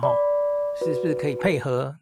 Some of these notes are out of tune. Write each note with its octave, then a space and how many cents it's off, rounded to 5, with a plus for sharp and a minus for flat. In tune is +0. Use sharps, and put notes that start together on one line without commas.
D5 -15 B5 +0
F#4 +0 B4 +0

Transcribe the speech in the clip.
吼，是不是可以配合？